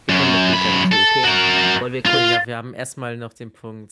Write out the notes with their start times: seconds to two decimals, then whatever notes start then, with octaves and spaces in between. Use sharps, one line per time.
0.09 F#2
0.53 F#2 B5
0.92 A4
1.24 F#4 A#4
2.06 F4